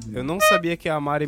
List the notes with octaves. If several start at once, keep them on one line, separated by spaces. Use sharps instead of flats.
D#5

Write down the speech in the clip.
eu não sabia que a Mari